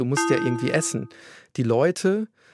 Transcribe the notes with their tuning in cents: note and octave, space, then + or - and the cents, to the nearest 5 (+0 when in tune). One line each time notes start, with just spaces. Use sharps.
E4 +30 D#6 +0